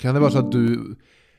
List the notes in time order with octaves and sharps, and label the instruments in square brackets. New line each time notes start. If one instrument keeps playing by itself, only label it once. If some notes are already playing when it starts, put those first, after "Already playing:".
[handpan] G3 A#3 D4